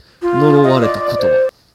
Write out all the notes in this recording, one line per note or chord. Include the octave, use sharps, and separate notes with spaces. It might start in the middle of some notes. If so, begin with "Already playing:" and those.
F4
D#5
D5
C5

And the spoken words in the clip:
呪われた言葉。